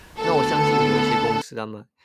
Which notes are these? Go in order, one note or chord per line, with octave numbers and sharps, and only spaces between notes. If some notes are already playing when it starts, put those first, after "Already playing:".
D2 D3 B3 A4